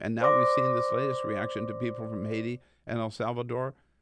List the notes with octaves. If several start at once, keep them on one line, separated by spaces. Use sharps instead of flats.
C5 D5 C6 D6 A#6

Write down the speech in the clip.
And now we've seen this latest reaction to people from Haiti and El Salvador